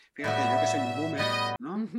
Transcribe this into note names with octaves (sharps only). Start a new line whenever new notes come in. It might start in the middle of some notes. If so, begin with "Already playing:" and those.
A2 G3 B3 F#4 E5
A2 G3 B3 F#4 D#5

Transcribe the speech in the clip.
Fíjate, yo que soy un boomer, ¿no?